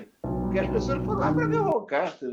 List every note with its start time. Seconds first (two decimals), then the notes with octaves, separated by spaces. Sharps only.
0.24 B1
0.43 G3
0.64 B1
0.84 B2
1.04 G2
1.24 D#3
1.44 G#3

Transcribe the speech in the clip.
É. Porque as pessoas foram lá para ver o Ron Carter.